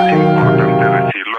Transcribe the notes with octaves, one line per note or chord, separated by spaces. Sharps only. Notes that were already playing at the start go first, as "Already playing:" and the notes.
Already playing: F#3 F5 G5
D#3
C3